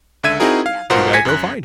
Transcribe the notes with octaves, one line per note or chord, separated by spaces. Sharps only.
C#2 D3 E5 G#6 D#7
C4 D#4 E4 F#4 G#4 A#4
F5
B1 B2 F4 A#4 C5 F#5
G#5 G#6 A#6 B6 C#7
F#2 F#6